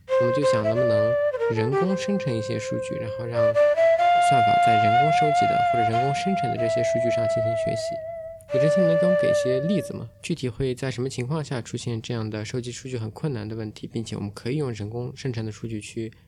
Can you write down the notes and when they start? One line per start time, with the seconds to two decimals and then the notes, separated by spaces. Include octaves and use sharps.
0.09 C5
0.42 C5
0.63 E5
0.75 D5
1.32 C5
1.39 A#4
1.55 A4
1.71 G4
1.87 C5
3.33 D5
3.54 D5
3.76 E5
3.98 F5
5.92 F5
6.57 E5
8.50 D5